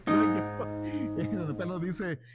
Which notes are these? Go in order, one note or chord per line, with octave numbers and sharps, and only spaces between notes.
G#2 D#4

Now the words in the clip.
no, yo. Donde nos dice,